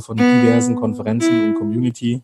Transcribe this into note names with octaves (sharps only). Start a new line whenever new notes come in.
B3
E4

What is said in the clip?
von diversen Konferenzen und Community.